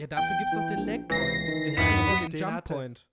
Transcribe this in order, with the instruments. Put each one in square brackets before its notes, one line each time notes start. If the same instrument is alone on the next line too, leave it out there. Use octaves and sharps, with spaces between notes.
[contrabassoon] E2 [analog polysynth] G5
[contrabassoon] E3
A#1
[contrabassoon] C#2 [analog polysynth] E3 A#6 C7
[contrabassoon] D#3
[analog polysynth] E2 G2 [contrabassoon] D#3 [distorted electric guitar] B3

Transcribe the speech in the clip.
Ja, dafür gibt's doch den Leg Point. Den Ja, hatte doch auch stimmt, den den Jump hatte- Point.